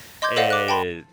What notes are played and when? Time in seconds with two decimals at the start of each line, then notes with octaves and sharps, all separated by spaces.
0.22 D#5 C6 D6 G6 G#6
0.36 A4 C5 D5 D#5 F5 F#5
0.50 D6 F#6
0.68 G5 A5 B5 C6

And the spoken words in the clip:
eh,